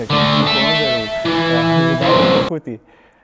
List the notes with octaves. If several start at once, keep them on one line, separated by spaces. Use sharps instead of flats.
D3 A3
E5 A5
E3
C#2 C4